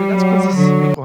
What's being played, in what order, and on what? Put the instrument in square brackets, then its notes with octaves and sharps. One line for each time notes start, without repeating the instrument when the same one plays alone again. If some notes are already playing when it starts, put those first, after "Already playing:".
Already playing: [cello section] G3
[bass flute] F#3
[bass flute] D3 [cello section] F#3